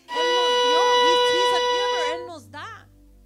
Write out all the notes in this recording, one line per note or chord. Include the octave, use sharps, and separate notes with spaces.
B4 B5